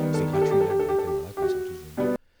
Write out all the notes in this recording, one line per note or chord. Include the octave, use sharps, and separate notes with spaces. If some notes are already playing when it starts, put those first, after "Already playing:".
Already playing: D#3 G3 B3
A4
G4
A4
G4
A4
G4
A4
G4
A4
G4
G4
F#4
B2 G3 B3